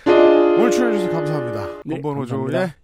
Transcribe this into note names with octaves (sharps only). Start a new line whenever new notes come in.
D4 F4 G#4 D5 D#5